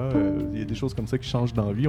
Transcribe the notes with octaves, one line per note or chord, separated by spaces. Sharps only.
D4